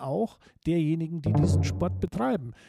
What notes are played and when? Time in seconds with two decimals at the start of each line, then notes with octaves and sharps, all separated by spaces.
1.26 G#2
1.35 D3
1.43 F#2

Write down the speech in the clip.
auch auch derjenigen, die diesen Sport betreiben.